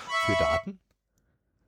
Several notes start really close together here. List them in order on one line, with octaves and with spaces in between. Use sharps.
B5 C#6 E5